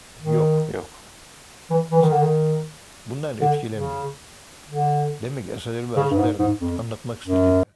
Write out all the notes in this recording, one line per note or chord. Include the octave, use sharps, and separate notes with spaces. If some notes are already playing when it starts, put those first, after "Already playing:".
D#3
E3
E3
D#3
D3
D#3
D3
C#3
D3
C#3
G2
G#2
G#2
F2
F#2